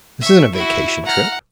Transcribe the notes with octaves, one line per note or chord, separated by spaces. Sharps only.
E5 C#6
E4 F#4 E5
F#5 A#5 F6